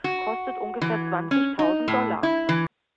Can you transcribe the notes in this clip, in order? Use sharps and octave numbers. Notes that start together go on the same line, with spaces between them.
F#4
E3
C#4
D#4
A2
E4
E3